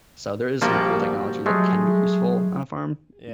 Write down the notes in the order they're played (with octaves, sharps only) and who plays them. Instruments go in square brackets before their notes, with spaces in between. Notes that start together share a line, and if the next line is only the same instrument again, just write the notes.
[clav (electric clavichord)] A#1 F3 A#3 [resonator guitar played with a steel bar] G3 F#4 G4
[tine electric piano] F#3 E5 [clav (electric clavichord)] G#3 A3 [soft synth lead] G#4